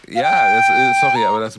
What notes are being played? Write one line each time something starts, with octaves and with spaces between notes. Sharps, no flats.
F5
G5
A#5